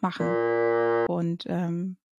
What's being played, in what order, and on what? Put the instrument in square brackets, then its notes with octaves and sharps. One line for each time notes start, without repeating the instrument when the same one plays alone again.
[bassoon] A#2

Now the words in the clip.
machen. Und ähm,